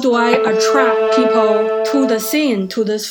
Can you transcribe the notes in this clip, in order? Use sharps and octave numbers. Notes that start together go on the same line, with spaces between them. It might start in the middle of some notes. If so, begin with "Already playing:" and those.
A3 E5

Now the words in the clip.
do i attract people to the scene to this